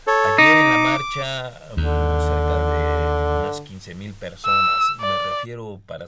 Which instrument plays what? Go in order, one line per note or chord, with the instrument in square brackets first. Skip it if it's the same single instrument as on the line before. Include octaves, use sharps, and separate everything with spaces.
[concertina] A4 C#5
[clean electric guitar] D#4 [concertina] D6
[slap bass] D#2 [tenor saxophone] D3
[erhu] E6
D5